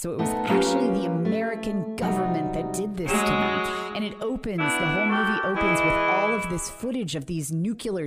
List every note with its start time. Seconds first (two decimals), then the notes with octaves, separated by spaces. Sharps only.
0.19 A#2 A3 B3 D#4 A5
0.49 F#3 A#3 C#4 F4 G4 B4
1.25 A3
2.00 C3 F#3 G3 D#4
3.05 F#3 G#3
4.59 B3 D4 E4
5.09 F#4 G4 A4
5.55 E3 G#3 E4